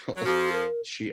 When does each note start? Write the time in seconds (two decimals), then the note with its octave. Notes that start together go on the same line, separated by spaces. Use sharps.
0.16 F#3
0.25 F2 F3 F#4
0.52 A#4